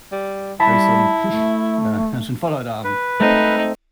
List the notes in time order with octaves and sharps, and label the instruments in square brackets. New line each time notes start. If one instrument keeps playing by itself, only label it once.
[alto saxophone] G3
[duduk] G3 [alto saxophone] E4 [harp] A5 B5
[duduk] A3
[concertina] B4
[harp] A3 C4 A4 [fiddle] D#4